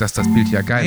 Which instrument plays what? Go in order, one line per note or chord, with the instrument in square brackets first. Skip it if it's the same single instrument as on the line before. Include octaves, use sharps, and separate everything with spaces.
[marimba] G2 F#3 A3